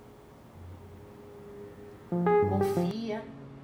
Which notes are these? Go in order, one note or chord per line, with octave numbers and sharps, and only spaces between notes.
F3
G#4
G2
G4
F3